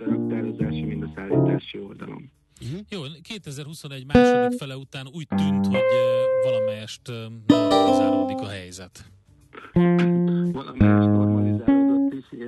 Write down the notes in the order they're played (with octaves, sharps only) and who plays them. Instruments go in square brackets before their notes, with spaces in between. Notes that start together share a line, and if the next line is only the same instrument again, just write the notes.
[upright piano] A#2 D4
D#2
C#3 F3 D#4 E4 F#4 A4
[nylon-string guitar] B3
[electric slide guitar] G2
C5
[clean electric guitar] D4 B4 E5 [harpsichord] D#4
[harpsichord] G4 A#4 D5
C4
[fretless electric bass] F3
G#2
C#4